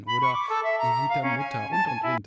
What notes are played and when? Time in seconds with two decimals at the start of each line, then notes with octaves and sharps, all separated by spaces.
0.07 B5
0.22 C#6
0.34 D6
0.50 A4
0.63 E5
0.79 A#5
1.09 F5
1.23 C#4
1.38 G#5
1.71 A5
1.87 G#5
2.03 E4